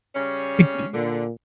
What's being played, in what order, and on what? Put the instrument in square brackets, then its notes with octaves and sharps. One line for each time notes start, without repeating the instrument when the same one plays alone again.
[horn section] C#3 G3 C#4
[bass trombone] A#2 [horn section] D3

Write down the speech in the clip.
ik,